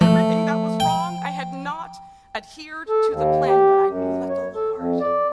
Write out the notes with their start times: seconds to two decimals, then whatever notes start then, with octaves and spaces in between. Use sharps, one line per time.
0.01 F3 A3
0.80 G5
2.89 A4
3.09 D#2
3.47 G4
3.86 F#2
4.30 C#5
4.55 A4
4.75 F2
5.00 D5